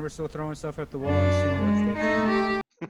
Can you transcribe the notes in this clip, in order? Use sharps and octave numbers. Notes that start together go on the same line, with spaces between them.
F#2 D4
G#3
A3 D#4
G4